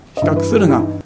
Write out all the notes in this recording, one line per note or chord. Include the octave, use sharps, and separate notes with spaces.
D#5
G2 E3 E5
B4
G#4
G4
E4
D#4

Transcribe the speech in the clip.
比較するな。